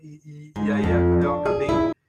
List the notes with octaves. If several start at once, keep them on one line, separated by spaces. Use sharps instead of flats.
G#2
F2
D4
G#4
E4